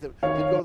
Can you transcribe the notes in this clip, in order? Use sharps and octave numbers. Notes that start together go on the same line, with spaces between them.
D#3 C#5 F5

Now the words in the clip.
that didn't go to